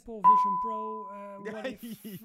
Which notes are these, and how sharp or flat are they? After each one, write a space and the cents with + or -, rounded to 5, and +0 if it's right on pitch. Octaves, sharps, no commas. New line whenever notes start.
B5 +25